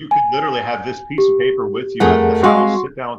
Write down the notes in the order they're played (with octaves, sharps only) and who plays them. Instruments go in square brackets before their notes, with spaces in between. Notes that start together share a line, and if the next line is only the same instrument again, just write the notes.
[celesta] G#5
G4
[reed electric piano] F2 G#4 F#5 [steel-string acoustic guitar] F3 A3 A#4
[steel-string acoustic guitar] G#3 C4 F5 [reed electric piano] F#4 C6 C#6